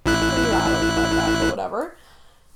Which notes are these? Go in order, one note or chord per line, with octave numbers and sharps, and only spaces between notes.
A1 E4 F#6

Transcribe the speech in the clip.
pretty rattled about that, but whatever.